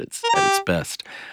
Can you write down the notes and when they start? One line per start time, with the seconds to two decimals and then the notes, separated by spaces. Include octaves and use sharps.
0.24 A#4
0.29 A#5
0.34 G4